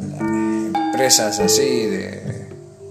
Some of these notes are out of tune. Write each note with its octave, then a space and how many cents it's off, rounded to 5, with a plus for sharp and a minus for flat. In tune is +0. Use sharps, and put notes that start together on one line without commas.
A3 -20 E4 +0
D#4 +30 G#5 -45
E4 +0 A4 -25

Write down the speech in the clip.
empresas así, de,